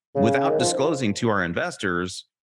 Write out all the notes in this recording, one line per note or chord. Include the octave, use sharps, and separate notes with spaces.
C#3
D#3
F3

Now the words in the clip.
Without disclosing to our investors,